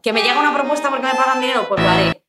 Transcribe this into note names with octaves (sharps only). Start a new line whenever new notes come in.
G4 G#4
D#4
C5 A5
B4
A1 E3 F#4 E5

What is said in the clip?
¿Que me llega una propuesta porque me pagan dinero? Pues lo haré.